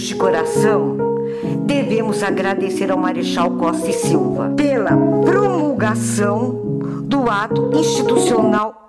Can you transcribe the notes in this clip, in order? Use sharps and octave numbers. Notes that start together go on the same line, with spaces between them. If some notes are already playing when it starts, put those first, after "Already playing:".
Already playing: B2 G#3
G#4
A#4
G#4
A#4
G#4
C#3 G#3 A#4
G#4
A#4
C#3 E3 G#3
B4
G#4
B2 G#3 F#4
F#4
D#4
C#4
D#4
B3
B2 F#3 C#4
B3
D#4
E4
B4
A#4
C#3 G#3 G#4
F#4
E4
C#4
E4
C#3 G#3 D#4
E4
G#4
A#4
B4
A#2 G#3
A#4
G#4
G#4
C#3 E3 G#3
C#3 G#3 A#4
B4
A#4
A#4
G#4
A#4
F#4
F#4
B2 G#3 E4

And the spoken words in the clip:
de coração, devemos agradecer ao Marechal Costa e Silva pela promulgação do ato institucional